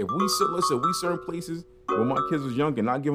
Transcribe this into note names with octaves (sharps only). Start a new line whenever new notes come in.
D6
F#4 B4 C#6 D#6
D#6
D6 E6
C#6 D#6
D6 E6
F#4 B4
C#4 F#4 A#4 C#5 C#6 D#6
D6 E6